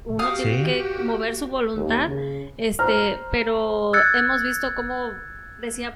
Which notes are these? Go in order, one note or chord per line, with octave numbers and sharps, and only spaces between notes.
F#4 G4 F5 D#6
D#2
C#3
C5 A#5 F6
E6 F#6 G#6 A6 C#7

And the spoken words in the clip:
uno tiene que mover su voluntad, este, pero hemos visto cómo decía,